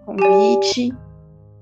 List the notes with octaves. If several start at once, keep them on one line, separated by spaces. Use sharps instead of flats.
G4 D5 G#5